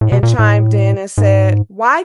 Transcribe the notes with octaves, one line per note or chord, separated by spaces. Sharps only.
A2
B2
A#2
A2
G#2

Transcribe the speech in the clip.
and chimed in and said, Why